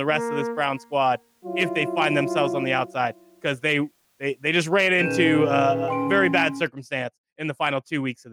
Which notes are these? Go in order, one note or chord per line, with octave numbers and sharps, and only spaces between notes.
A#3
F#3 E4 F4
A#2 D#3 C#4 G#4 B4 G6 D#7 E7
C#4 G5 C6 D7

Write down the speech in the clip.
the rest of this Brown squad if they find themselves on the outside because they, they they just ran into a very bad circumstance in the final two weeks of